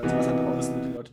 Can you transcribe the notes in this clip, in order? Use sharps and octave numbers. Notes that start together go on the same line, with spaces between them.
C3 E3 B3 D#4 F#4